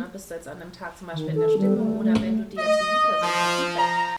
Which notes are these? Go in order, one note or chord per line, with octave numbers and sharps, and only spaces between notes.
D#3
A4
G3
A3
A3
D#5
F3
A#5